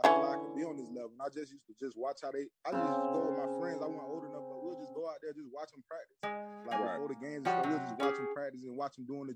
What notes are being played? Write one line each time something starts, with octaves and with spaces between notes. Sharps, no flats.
D3 E3 C#4
C#3 C4
G#3
A#3 G#5
F3 G3 F#4 C#5
C3 F#3
C#4 G4 G#4